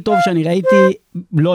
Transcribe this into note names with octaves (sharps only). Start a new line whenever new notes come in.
F5
C5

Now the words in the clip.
טוב שאני ראיתי, לא